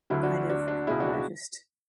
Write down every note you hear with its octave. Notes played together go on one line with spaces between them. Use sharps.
D2 D3 F#3 E4
D4 F#4
D4 F#4
D4
C#2 B2 G#3 E4
D4 F#4
D4 F#4